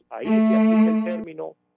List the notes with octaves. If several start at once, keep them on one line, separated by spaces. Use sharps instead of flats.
A3